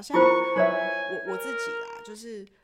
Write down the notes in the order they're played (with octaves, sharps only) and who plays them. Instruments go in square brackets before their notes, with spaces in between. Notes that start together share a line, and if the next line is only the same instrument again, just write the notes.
[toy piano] E4 F4 C5 [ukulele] A#4 [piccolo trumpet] C#6
[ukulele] B4 C#5 E5 [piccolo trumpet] G#5
[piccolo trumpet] A#4